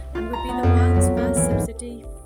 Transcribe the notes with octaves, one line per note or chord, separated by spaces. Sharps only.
F4
A#5
B3
F2
B6
F#3
A#3
E3
G#2